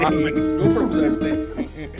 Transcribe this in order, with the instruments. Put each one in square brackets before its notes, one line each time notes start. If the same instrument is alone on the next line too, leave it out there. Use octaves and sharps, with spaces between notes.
[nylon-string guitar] D#4 [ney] A4
[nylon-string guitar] D#4
E4
D#4
D#4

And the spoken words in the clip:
mames. No, pero, pues, este,